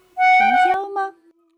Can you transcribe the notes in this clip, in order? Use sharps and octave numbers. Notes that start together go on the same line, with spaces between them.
F#5
G5
F#5